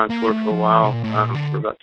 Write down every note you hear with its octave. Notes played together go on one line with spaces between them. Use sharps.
A#3
A3
F3
E3
C3
A#2
A2
A#2
D3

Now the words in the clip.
on tour for a while, um, for about